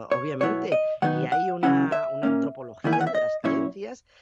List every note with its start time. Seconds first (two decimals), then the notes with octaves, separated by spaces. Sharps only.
0.12 C#5
0.41 B2 F#3 B3 E4 C#5
0.72 D#5
1.02 D#3 F#3 B3 D#4 F#5
1.32 F#5
1.63 C#3 F#3 C#4 E4 F#5
1.92 E5
2.23 A#2 A#3 C#4
2.84 E2 D#3 A#3 E4
2.93 G#5
3.01 F#5
3.07 E5
3.15 D#5
3.44 A#2 F#3 C#4 E4 C#5